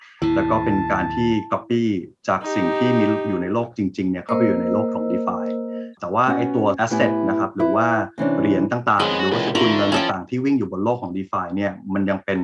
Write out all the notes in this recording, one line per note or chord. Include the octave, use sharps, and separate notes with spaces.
D#2 A2 C3 E4 A5
D#4 G4
A#3 A#4 C5 D#5 E6
B3 C#4 F#4 F#5
A2 B3 E4 G4 G#5
E4 B4
C3 E3 C#4 D4
D#3 G#3 B3 C5 C#5
F#4
C#2 E3 F4 A4 A#4
D3 E3 E4 F4 G4 A#4 E5 C#6
F3 C#4 A4 G5 B5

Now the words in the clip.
แล้วก็เป็นการที่ copy จากสิ่งที่มีอยู่ในโลกจริงๆเนี่ยเข้าไปอยู่ในโลกของ d e f า แต่ว่าไอตัว asset นะครับหรือว่า เหรียญต่างๆ หรือว่าสกุลเงินต่างๆ ที่วิ่งอยู่บนโลกของ d e f าเนี่ยมันยังเป็น